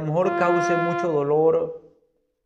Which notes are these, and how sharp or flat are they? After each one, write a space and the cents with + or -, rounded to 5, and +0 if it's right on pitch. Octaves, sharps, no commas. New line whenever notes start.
F4 -15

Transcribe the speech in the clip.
mejor cause mucho dolor.